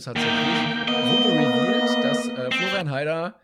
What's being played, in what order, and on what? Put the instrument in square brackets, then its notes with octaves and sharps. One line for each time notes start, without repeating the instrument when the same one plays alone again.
[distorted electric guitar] E2 D#3 [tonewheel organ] A#3 G5
[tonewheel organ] A#3 B3 [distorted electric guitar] D#5
[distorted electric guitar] C4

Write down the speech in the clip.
tatsächlich wurde revealed, dass äh, Florian Heider